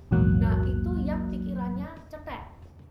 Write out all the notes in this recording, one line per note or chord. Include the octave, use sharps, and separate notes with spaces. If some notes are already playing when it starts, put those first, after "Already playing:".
A#1 E2 G#2 F#3 A#3 F#6